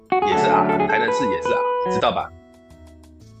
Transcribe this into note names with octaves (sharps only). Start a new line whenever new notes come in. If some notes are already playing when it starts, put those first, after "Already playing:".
F#4
G#4
F#2 D3 F#3 A3 A4
A4
G#4
A4
B4
B4
F#3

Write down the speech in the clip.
也是啊台南市也是啊你知道吧？